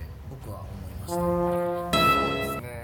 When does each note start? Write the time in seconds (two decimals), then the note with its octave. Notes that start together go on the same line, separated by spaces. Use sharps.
1.09 F3
1.93 C#2 E5